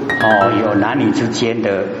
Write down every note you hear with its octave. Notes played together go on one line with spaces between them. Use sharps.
A#6
G#6
G6
A#2 E6